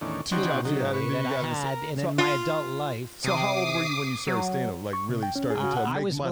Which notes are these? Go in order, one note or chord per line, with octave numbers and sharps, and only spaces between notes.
E2 A2 D#3 C#4 D4
C#4 D#4 G4 C5 D5 F#5
F#3 D#4
B4 C#6
A#4
F4
C3 D6 D#6 C7
F#3
C#6
C3
G5
C#4
G#4
F#4
F#5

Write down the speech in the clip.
Two two, jobs you had, and that you I had in, so- in my adult life. So how old were you when you started stand up? Like really starting Uh, to make I was money?